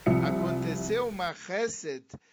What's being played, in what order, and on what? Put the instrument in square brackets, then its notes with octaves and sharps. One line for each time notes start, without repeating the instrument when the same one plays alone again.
[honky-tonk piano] C2 C3 F3 E5 D#6 C#7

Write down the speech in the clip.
aconteceu uma chesed,